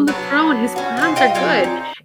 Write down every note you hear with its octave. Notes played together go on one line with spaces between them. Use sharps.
F#3 B3 D4
C#4 F#4
E3 D#4 C5
F4 D#5 G5
C4 C#5 D5 G#5
D#4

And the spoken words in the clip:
on the mm-hmm. throne. His plans are good. Mm-hmm.